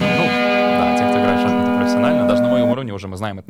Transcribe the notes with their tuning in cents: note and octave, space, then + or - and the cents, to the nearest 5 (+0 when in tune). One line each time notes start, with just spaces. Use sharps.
G#3 -40 B3 -10